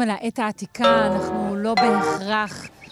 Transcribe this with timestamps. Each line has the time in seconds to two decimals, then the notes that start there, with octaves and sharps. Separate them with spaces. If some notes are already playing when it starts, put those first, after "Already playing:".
0.84 E2 F#3 C#5 E6
1.77 D#3 G4 A#4 F#5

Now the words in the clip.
על העת העתיקה, אנחנו לא בהכרח